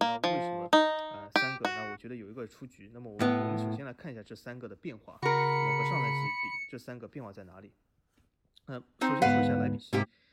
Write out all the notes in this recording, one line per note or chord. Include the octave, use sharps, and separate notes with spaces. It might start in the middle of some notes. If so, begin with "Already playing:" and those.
A#3
F3
D#4
G4
F#4
A2 B3
C#3 F#4 A#4 B5 C#7
C4 D#4 C5
D2 G#2 B3 B4 F5 F#5
G#2 C3 A#3 G4